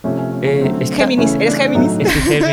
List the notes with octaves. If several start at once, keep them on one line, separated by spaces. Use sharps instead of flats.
C3 F3 A3 C#4
C#4
C#4
C#4
D3 F#3 A3 C4
C#3 E3 A3 C#4
D4
D4
A2 F#3 A3 D#4